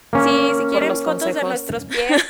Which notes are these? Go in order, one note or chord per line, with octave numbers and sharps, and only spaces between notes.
A#3 C#4